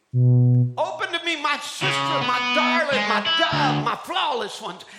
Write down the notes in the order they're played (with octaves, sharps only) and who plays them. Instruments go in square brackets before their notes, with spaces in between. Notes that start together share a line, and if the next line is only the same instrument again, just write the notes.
[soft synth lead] B2
[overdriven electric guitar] C#3
B3
G#3
E4
D2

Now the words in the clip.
Open to me, my sister, my darling, my dove, my flawless ones.